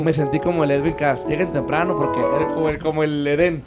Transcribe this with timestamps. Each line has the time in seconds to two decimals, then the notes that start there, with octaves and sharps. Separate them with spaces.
0.18 F#3 G#4
0.34 F#3 F#4
0.49 F#3
0.59 G#4
0.65 F#3
0.79 F#3 A4
0.94 F#3
1.10 F#3
1.25 E4
1.41 B3
1.56 G#3
1.72 G#3
1.86 G#3
2.02 G#3 B4
2.16 B3
2.22 C#5
2.32 D4
2.42 A4
2.48 D4